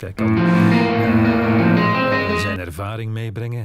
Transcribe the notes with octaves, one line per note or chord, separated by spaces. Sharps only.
A2
F3
A2
A#3
A2
A2
A#3
A2
F3
G#3
C4
G#3
G#3